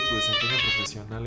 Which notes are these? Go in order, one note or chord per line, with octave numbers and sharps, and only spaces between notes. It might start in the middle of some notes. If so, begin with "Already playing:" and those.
Already playing: D#5
D5
E5
C5
C#5